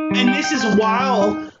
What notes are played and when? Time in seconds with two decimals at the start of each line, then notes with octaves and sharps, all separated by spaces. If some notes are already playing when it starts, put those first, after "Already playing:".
Already playing: D#4
0.11 G3
0.27 D#4 G5
0.44 G5
0.54 C4
0.61 G5
0.77 G3
1.00 G3
1.21 D#4